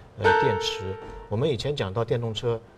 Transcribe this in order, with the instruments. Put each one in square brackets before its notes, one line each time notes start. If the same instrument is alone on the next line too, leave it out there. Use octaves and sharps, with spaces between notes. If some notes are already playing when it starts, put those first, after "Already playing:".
[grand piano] A4 A#4 A5 A#5 F#6 G6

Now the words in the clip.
呃电池。我们以前讲到电动车。